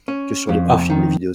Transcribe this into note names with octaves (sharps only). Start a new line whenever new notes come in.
C#4
F2
D#3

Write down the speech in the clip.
que sur les profils, ah. les vidéos.